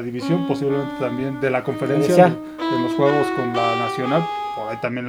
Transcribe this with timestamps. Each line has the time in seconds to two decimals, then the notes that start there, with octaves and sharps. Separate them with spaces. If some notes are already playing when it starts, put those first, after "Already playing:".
0.20 C#4
0.68 D4
1.63 D#4
2.59 E4
3.06 F#4
3.54 G4
4.03 G#4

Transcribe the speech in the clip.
división, posiblemente también de la conferencia en los juegos con la nacional, por ahí también